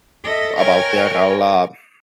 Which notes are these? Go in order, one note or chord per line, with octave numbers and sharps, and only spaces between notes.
A4 D#5 E5
A#4 C#5 G5 G#5 C#6 F6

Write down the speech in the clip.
about rallaa